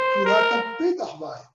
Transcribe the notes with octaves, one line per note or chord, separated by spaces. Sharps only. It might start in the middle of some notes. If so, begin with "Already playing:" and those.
Already playing: C5
A#4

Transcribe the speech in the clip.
Turata Petahbay,